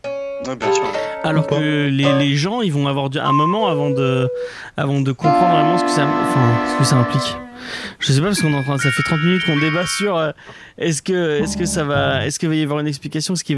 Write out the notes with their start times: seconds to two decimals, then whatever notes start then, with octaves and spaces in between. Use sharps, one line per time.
0.04 C#4
0.62 G3 F4 G#4 A4
0.94 C#4 D#4 A4
2.03 D3 F3 C#5 D5
3.25 C6
3.59 B4
5.24 B3 D4 F4 D5 E5 C6
8.36 G#6 D7
8.79 F6 F#6 A#6 C#7 F7
8.97 E6 C#7
9.39 D7 G7
9.56 C#6 G6 A#6 B6 C#7
11.39 D2 G3 G#3
11.94 G1 G#2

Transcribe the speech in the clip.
Bien sûr. Alors que les, les gens, ils vont avoir un moment avant de, avant de comprendre vraiment ce que ça, enfin, ce que ça implique. Je sais pas parce qu'on est en train, ça fait 30 minutes qu'on débat sur euh, est-ce que, est-ce que ça va, est-ce qu'il va y avoir une explication, est-ce qu'il